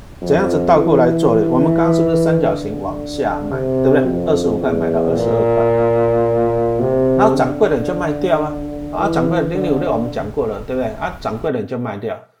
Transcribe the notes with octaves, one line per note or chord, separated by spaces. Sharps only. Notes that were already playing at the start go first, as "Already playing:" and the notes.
F2
E3
E3
D3
C3
F2
E2
A#2
C3
D3
E3
D3